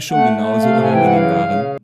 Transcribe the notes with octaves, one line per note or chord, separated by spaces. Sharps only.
A3 F#5
A3
C3 F5
G#5
E3
G5
F#5
C#3 F5
C#3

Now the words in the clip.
schon genauso unangenehm waren